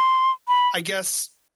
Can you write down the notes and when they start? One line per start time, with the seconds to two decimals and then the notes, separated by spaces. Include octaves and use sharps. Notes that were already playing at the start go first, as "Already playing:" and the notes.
Already playing: C6
0.48 B5